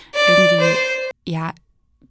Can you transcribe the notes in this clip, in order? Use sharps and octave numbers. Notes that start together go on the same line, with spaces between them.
D5
C5